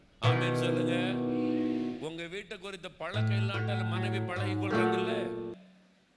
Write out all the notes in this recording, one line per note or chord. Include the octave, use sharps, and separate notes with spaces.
B2 D#3 E3
A2
A2 F#4
F#3
G#2
A#2 A3 A#3 F#4 G4